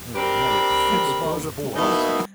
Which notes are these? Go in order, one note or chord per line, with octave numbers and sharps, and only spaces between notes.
C4 D4 G4 A#4 B5
B2 A#3 D#4 E4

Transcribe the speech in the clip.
Ну или в оригинале Boys. плохо.